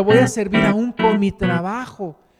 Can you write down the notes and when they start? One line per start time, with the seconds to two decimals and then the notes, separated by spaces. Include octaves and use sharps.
0.10 B2 G3 C4
0.54 D#3 G3 C4 E4
0.99 F#3 A3 E4
1.43 B2 F#3 B3